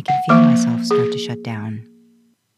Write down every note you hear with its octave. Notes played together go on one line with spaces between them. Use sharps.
F#5
F3 A#3 D6
G#4